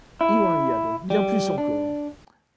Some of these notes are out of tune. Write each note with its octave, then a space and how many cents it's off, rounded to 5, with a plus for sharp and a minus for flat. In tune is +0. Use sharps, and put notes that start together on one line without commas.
E4 +5
G3 -10
D4 +0